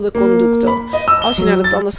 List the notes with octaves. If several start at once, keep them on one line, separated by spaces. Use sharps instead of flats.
A#3
B5
D#5
E6
G7
F#3
A6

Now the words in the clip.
de conducto. Als je naar de tandarts